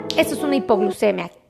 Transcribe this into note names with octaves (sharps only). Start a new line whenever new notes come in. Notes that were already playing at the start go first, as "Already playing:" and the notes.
Already playing: G#2 E3 A3
F#4
F#4